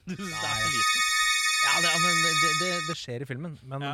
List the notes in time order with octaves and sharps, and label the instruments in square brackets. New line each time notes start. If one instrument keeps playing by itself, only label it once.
[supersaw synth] D#6 A6 A#6 C#7